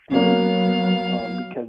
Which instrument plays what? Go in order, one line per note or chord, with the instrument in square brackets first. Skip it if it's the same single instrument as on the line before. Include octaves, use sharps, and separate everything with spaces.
[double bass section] F#3 B3 [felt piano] A#3 C#4 [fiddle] F5